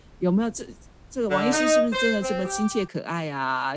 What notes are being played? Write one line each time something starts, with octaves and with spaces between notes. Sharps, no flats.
D3
D#4
C5
C4
G4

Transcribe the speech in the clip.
有没有这。这个王医师是不是真的这么亲切可爱啊？